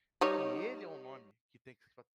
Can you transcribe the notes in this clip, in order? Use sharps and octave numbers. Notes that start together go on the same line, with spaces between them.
G3 D#4 C#5